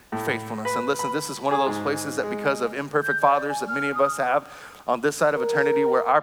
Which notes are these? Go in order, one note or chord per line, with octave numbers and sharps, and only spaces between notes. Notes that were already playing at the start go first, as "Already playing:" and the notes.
A2
B4
B5
G#4
G#2
G#3
G6
D5
G#5
F6
D#6
A#4